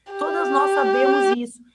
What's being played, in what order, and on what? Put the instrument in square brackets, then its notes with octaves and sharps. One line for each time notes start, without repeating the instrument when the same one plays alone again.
[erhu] G4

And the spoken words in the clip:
todas nós sabemos isso.